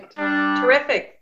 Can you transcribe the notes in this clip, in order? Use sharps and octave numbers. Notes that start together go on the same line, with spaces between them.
G3 D4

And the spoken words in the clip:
Great. Terrific.